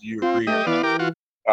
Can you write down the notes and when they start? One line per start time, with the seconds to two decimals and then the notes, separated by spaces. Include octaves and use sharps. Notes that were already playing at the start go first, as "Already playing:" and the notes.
0.22 C4 F4
0.47 A3 G4 D#5
0.67 E3 B3 D5 F5
0.83 G4 A#4 D6
0.99 F4 F#4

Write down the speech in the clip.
Do you agree or no?